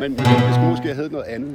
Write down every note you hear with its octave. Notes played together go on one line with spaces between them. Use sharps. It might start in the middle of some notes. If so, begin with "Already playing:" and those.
C#3
B2
E3
B2